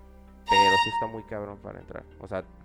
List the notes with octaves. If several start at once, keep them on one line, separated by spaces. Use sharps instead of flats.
A#5